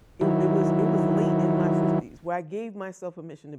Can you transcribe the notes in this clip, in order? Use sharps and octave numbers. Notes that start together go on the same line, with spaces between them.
D#3 F#3 E4